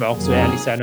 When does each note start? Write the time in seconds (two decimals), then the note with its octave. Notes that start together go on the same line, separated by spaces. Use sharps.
0.12 F2 C3 D#3 F#3 A#3 G#4